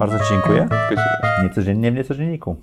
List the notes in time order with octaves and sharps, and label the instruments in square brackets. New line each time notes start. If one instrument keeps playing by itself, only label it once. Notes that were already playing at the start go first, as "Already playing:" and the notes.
Already playing: [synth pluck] G3
[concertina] E5
[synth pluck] G#2 [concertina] C#5 D#5
[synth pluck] E3
[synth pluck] A2 [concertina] D5 E5
[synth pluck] A2 [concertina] E5 F#5
[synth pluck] A2 [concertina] D#5 F5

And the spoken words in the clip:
Bardzo Ci dziękuję. Dziękuję Ci również. Niecodziennie w Niecodzienniku.